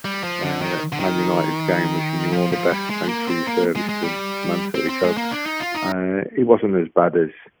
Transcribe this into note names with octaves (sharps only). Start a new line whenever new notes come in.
G3
F3
D3
D#3
D3
D#3
F3
F3
G3
G#3
A#3
C4
A#3
G#3
G#3
G3
C4
C4
G#3
A#3
D4
D#4
F4
D#4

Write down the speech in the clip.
Uh, Man United's game, wishing you all the best. Thanks for your service to, to Man City. So uh, it wasn't as bad as